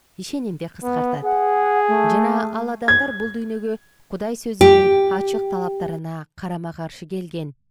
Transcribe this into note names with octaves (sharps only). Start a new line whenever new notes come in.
B3
G#4 F#5
A3
G#6
G4